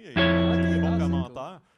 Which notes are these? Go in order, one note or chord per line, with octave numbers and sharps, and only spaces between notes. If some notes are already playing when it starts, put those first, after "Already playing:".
F2 E4 F4 C#5